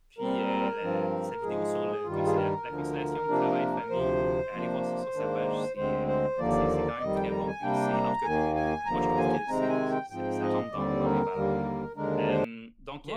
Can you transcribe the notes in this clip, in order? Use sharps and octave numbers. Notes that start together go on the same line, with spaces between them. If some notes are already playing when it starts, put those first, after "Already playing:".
A#2 G3 C4 A#4
G2 F3 C4
G#2 F3 G#3 G#4
G2 D#3 G3 F4
G#4
A#4
D2 D3 F3
C3 F3 A#3 D4
D2 C3 F3 C5
C3 F3 A#3 D4
G#2 D#3 A#3 D4
D2 D3 G#3 C4 C5
C5
D#2 D3 F3 A#3 D5
F2 D#3 G3 D#5
G5
A#5
G#5
C3 G3 A#3 D4 G5
A#5
D#2 D#3 A#3 G#5
G#5
D#2 D3 F3 A#3 A#5
G#5
C3 D#3 G#3 C4 A#5
G5
G#5
G5
G#2 F3 C4 G5
D#5
D#2 D3 G3 C4 D5
A#4
D#2 D3 G3 A#3
D#2 D3 G#3 D4 A#4
C5